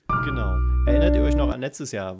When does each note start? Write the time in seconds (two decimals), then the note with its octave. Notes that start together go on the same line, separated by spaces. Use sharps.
0.09 B1 D6 F6
0.87 D4